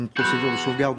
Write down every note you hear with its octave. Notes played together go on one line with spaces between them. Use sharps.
E2 F#4 B5 F#6 G6